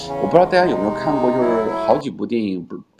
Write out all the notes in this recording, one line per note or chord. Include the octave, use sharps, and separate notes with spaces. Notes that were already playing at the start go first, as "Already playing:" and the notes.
Already playing: E2 C#3
C#4
G#3
C3 D#4
C3
F#3 E4
E4
A3